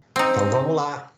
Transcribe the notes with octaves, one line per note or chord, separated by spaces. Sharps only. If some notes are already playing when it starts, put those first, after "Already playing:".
C4 D#4